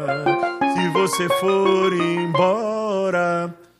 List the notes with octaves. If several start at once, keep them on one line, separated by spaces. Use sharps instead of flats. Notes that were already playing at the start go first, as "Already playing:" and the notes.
Already playing: C#5
F5
F4 G5
F5
C#4 G#5
A#5
A#4 C6
C#6
C#5 C#6
D#6
F4 C#6
C#6
D#4 D#6
A#5
C#5 C6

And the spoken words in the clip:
se você for embora,